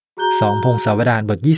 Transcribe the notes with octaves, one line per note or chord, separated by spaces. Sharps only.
F#4 G#4 A#5 F#6 G6 G7